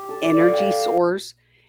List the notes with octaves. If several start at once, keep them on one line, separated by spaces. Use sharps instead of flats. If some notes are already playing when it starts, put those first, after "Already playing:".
Already playing: G4
A4
D5
F5
F5 G5